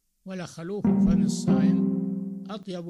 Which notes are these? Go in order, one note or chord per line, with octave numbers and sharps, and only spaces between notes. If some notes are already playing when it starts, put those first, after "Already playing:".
F3 G3 A#3
F3 G3 B3 C4